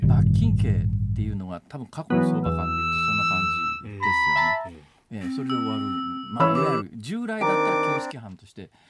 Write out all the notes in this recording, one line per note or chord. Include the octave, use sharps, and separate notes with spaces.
A1 G2 B2 D#3
E3 F#3 B3
E2 E6
A#5 B5
E5 A5 A#5
C4
E6
E3 C#4 C#5 B5 E6
G4 D6
D#3 C4 D4 A#5 D6